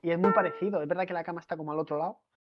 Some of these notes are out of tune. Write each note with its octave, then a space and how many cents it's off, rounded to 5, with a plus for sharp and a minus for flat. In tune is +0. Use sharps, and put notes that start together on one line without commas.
A4 +45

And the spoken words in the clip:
Y es muy parecido. Es verdad que la cama está como al otro lado.